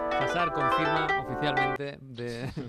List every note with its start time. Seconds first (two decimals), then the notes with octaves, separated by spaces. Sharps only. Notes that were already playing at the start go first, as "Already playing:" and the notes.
Already playing: B3 E4 A4 D5
0.11 F#4
0.21 G4
0.29 B4
0.39 D5
0.48 E4 G4 B4 E5 G5
0.60 D5
0.72 C5
0.85 A4
0.96 F#4
1.09 G4
1.21 A3 D4 F#4 C5 F#5
1.57 G4